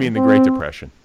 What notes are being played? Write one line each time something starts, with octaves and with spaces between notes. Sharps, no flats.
C4